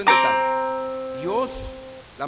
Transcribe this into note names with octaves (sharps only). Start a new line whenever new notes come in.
C4 C#4 A#5 D6